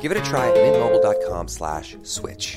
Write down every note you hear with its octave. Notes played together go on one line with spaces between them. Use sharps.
C#3
F3
A3
F3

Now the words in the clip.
Give it a try at mintmobile.com slash switch.